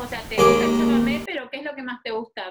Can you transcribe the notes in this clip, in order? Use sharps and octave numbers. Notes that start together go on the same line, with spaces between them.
D#2 G#3 A#3 G#5 D6